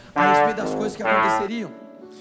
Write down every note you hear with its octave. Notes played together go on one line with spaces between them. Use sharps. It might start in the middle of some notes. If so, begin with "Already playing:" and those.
D3
G#1
A2